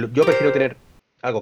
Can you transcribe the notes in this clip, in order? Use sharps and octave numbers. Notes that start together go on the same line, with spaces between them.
G4 A#4 C5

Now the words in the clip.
yo prefiero tener algo